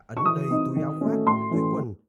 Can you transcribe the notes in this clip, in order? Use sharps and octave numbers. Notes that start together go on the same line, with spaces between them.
C#6
E3 D#6
C4 D#4
D#3
A3 C#4
A2 C6
E3 A3 C#4